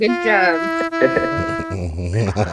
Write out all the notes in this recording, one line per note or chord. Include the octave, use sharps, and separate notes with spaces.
F4
E4
E4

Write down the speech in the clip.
Good job.